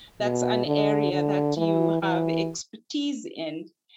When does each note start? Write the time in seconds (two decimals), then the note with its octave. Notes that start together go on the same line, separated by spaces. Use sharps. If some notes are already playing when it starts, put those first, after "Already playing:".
0.20 B2
0.66 D3
1.12 D3
1.57 E3
2.02 E3